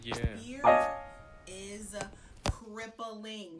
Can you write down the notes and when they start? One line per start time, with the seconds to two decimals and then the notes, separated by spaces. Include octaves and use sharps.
0.64 C#5 D#5 F5 G#5 A5 D6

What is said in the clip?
Yeah. Fear is crippling.